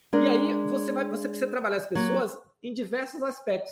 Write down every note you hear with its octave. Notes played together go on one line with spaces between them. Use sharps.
G#3 D4 A#4
F#3 A#3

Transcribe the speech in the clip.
E aí você vai, você precisa trabalhar as pessoas em diversos aspectos.